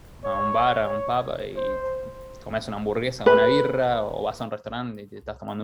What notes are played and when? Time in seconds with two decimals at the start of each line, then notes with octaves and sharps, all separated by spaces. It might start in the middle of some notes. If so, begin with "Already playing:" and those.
0.25 C#5
1.56 C5
3.26 B4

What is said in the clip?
a un bar, a un pub y comes una hamburguesa con una birra o vas a un restaurante y te estás tomando